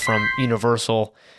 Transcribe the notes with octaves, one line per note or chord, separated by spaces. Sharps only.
C6 G6 B6 C7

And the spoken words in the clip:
from Universal,